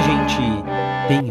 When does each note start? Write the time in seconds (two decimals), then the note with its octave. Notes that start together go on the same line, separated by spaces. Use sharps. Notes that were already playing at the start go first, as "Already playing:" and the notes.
Already playing: D2 D3 G#3 D4 G#4
0.65 C3 G3 D4